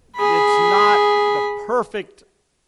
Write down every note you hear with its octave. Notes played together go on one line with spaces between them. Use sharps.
G#4 B5